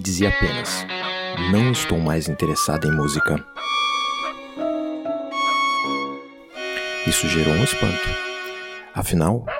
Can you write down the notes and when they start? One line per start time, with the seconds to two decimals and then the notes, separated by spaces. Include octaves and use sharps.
0.22 C#4
0.47 G#3
0.67 F#2
0.90 F#3
1.03 F#3
1.37 E3
1.56 C3
1.75 D#3
2.08 C#5
2.25 D5
2.41 C#6
2.55 D6
2.69 C#5
2.81 F#6
2.98 C#6
3.17 F6
3.60 C#6 D6
4.56 D#4 D#5 E5
5.05 D4 E5
5.34 C#6
5.84 C#2
6.54 F#4 D#5 F5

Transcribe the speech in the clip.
dizia apenas: Não estou mais interessada em música. Isso gerou um espanto. Afinal,